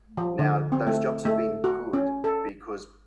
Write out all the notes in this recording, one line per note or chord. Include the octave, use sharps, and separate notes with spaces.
F3
D3
C4
A3
A3
F#4
C#4
A4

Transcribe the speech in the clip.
Now, those jobs have been good because